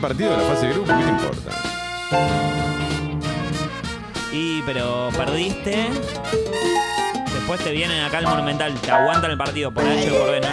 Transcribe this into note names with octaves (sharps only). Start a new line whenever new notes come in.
E4 G#4 B4
B2 E4 F#4 A5 F#6
D#2 D3 C5 F5 G5 A5
E3
F#4
C#4
A3
C#5
C#3
A4
G3
F4
G#5
G4
C4
E5 F#5 C6 D6
E5 F5 G#5 A#5 F#6 G#6
E6
D3 A3
C5 D5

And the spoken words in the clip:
partido de la fase de grupo, ¿qué te importa? Y, pero perdiste. Después te vienen acá al Monumental, te aguantan el partido por H o por B, no